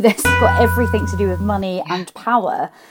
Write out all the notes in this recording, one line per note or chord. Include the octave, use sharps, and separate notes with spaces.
F2 B4